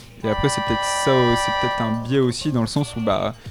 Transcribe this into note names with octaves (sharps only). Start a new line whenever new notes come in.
D5 G5 B5